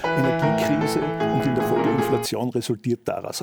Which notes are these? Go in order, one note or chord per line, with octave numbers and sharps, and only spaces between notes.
E3 B4
E3
A2 A#4
E3
E3 A4
E3
A2 G#4
E3
A#2 G#4
A#2 A#4
A4
A#2 G#4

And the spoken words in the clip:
Energiekrise und in der Folge Inflation resultiert resultiert daraus.